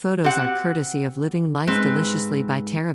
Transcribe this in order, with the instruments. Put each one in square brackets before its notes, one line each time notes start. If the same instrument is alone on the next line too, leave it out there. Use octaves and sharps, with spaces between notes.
[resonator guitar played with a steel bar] C4 F#5 [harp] G4
[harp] G#2 [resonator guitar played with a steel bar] C4 B4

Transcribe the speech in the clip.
photos are courtesy of Living Life Deliciously by Tara